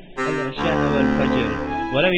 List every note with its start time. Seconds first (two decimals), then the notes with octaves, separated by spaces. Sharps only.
0.17 C3
0.57 D2
0.87 A3 C4
1.68 E4 G#5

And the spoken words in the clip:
العشاء والفجر ولو